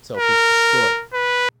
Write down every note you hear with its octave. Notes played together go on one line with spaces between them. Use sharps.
A#4
B4